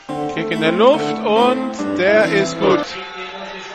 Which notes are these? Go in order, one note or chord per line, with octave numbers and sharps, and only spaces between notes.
D3 C4
A3
A3 E4
C4
D3 A3
A3 C4 E4
G2 D4
E4
E3 C4
E4
D4